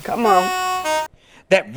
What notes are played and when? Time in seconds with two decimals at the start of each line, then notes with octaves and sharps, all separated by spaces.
0.25 F#4
0.85 D#4